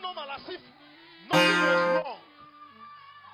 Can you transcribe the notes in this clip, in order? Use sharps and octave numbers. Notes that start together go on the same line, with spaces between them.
F3 C4 D#4